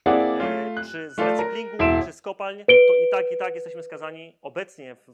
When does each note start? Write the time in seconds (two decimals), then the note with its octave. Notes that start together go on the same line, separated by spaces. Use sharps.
0.06 A#3 C4 E4 G#4 D5 F#5
0.40 A3 F4
0.77 F#6
1.18 A3 F4 A4 D5
1.39 A#4
1.79 E1 E4 E5 C6 D7 E7
2.68 B4 D7 G7